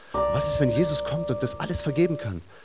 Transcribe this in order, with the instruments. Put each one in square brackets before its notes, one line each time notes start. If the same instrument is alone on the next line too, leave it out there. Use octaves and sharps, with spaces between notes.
[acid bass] C2 [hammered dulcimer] D5 A#5